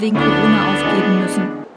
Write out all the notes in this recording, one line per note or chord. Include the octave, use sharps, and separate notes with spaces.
D2 D3 A3 B3 C#4 D4 E4
E3 G#3 C#4 G#4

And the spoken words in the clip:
wegen Corona aufgeben müssen.